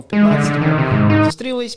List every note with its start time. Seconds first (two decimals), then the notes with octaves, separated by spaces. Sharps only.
0.13 G#3
0.31 D3
0.45 D3
0.61 D#3
0.78 C3
0.91 G#2
1.10 D#4